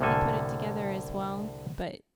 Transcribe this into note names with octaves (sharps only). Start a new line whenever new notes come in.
C2 A2 D3 A#3 A4 G#5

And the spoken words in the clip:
he put it together as well, but